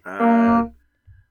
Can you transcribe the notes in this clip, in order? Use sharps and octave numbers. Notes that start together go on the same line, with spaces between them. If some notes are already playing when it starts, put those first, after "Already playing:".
A#3